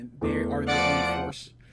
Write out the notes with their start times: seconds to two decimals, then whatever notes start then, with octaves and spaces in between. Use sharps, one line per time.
0.21 E2 A3 D6
0.67 F3 D5 F#5 D7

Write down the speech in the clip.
And they are their own force.